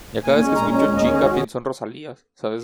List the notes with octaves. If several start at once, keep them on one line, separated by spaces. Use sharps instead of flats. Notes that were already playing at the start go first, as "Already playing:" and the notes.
A#2 G#5
G#3 C#4
A#2 A#5
G#3 C#4
D#2
D#5
D#3 G#3 C#4 C#5
G#4
F#4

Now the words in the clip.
Ya cada vez que escucho chica pienso en Rosalía, ¿sabes?